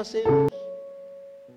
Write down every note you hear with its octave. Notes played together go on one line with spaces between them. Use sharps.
C#3 A4